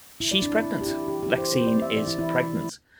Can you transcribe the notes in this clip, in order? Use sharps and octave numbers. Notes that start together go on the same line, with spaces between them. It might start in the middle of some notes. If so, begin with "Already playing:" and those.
D3 E4
D5
C4 D4
E4
C4
G4
C4 E4
E3 G4
G4
E3
C5
C4 C5
D5
C4
E5
E3 D5
E4
E3 E4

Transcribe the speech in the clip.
she's pregnant. Lexine is pregnant.